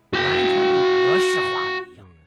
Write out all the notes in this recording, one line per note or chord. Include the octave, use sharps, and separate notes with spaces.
F#4 G5